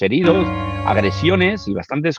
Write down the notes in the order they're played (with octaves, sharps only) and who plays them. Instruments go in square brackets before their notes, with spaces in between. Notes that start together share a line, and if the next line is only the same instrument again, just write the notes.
[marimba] D2 [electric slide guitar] G2 F4 [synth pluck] F#3 D#4 [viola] C#4 C#5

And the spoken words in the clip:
heridos, agresiones y bastantes